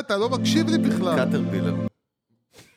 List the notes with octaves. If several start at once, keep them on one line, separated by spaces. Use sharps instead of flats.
A2 F3 A3 C4 D5
C5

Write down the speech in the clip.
אתה לא מקשיב לי בכלל. קטרפילר.